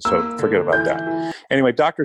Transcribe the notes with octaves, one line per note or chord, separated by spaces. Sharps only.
A#3 E6
D3
E3 G6
E3